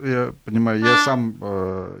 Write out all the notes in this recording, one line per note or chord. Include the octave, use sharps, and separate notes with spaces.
D4